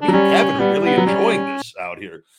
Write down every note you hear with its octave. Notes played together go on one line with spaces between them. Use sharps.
D4
F#3
G3 C#4
G3 B3
B3
F#3
G3 C#4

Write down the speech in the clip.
Me and Kevin are really enjoying this out here.